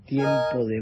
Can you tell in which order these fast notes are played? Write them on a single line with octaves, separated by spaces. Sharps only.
G#5 A#4 D#5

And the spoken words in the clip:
Tiempo de